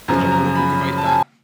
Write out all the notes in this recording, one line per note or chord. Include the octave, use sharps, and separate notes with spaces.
F#2 C#3 F3 A#5
A#5
B5
A5
G#5